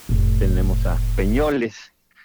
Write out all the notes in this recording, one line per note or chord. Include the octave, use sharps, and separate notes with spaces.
F1 A2